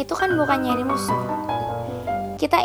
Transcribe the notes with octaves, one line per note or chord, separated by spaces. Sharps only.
G6
B2 F#6
D#4 E6
B3 D#6
G3 C#6
B2 B5
D#4 A5
A#2 G#5
A#2
B3
G3 F5